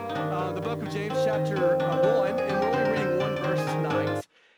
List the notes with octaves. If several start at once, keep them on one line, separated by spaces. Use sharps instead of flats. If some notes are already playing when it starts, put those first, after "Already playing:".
Already playing: G2 A#3
D#4
D#3 D4
G2
D#3
D#3
D#3 C4
D#3
F2 C4
D#3 D4
C4
F2 D4
F2
G#4
F2 G4
A#4
D3 C5
A#4
D3 C5
D3 D5
D5
D#3 C5
G#4
D#3 A#4
G#2 D4
F4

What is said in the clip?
Uh, the book of James, chapter uh, 1, and we're only reading one verse tonight,